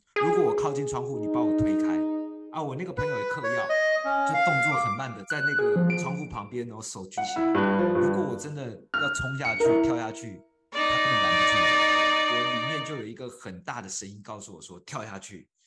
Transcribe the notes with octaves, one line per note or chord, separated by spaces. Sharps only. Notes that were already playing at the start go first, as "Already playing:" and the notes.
G#4
D#4
B4
C#5
D#5
C#4
F5
D6
F#6
F#6
G#4
F3
D7
F#5
E4
G2
F3
G2
F6
C#7
E4 A#4
D#4 D5